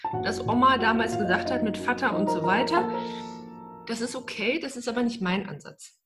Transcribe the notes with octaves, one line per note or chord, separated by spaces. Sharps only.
A5
F#1 F#4 F#5
F#1
A#3 F#4 F#5
F4 F5
F#1 F4 F5
D#5
F4 F5
F#2 D#4 D#5
F#2
F3 D#4 D#5
A#4 A#5
F3 A#4 A#5
A#4 A#5
A#3 A4 A5
A#4 A#5